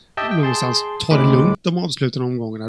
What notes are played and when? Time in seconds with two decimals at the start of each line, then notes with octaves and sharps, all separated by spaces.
0.17 G4 D#5 E5 G5 A5
0.31 G5
0.43 G#4 A5 C6
1.11 D2 A2 G#3 B5 D6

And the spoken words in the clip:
någonstans ta det lugnt de avslutande omgångarna.